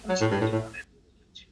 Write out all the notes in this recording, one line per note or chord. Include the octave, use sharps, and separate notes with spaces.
F#3
A2
G2
A2
A2